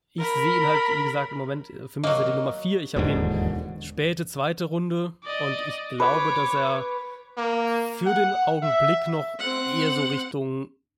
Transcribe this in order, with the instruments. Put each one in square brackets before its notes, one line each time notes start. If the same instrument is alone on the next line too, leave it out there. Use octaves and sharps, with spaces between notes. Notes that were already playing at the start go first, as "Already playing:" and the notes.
[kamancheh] A#4 B5
[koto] F#3 A#3 [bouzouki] D#5
[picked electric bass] E1 D#2 G#2 D3
[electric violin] D5 D#5
[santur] B4 [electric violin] C#5 D6
[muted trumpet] A#3
F#5
E5
[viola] C4 F#5